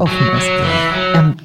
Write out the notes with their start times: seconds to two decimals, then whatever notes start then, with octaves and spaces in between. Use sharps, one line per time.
0.07 F#3
0.36 F#3
0.64 E3
0.91 F#3